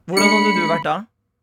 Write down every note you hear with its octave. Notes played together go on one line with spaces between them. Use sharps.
G#3 A3 D4 B5 C#7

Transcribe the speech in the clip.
Hvordan hadde du vært da?